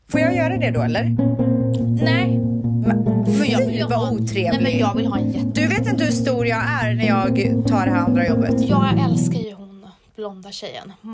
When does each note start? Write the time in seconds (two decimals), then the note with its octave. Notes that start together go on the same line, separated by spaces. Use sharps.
0.14 A#2 C4 D4
0.35 A#2
0.56 A#2
0.76 A#2
0.98 A#2
1.18 A#2 B3 C#4
1.39 A#2 A#3 C4
1.60 A#2
1.81 A#2
2.01 A#2 A#3 C4
2.22 A#2
2.43 A#2
2.64 A#2
2.85 A#2 G#3 A#3
3.06 A#2 G3 A3
3.27 A#2 G#3 A#3
3.48 A#2 A3 B3
3.69 A#2
3.89 A#2
4.10 A2
4.31 A2
4.48 B3
4.52 A2 A#3 C4
4.73 A2 B3 C#4
4.94 A2 A#3 C4
5.15 A2 C4 D4
5.35 A2 B3 C#4
5.56 A2 B3 C#4
5.77 A#2 A#3 C4
5.87 B3 C#4
5.98 A#2 B3 C#4
6.08 A#3 C4
6.19 A#2
6.40 A#2
6.61 A#2
6.82 A#2
7.02 A#2 A3 B3
7.24 A#2 A#3 C4
7.44 A2 A#3 C4
7.65 A2 B3 C#4
7.86 A2 C4 D4
8.07 A2 B3 C#4
8.28 A2 A#3 C4
8.49 A2 A#3 C4
8.69 A2 F3 G3
8.90 A2 E3 F#3
9.11 B2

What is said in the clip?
Får jag göra det då eller? Nej. Men, Men jag fy vill vad ha... otrevlig. Nej men jag vill ha en jätte... Du vet inte hur stor jag är när jag tar det här andra jobbet. Jag älskar ju hon blonda tjejen.